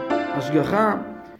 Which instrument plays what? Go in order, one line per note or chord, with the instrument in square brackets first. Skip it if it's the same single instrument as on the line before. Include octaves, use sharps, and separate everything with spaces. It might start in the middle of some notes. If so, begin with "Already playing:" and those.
Already playing: [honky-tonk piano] C4 E4
D4 F4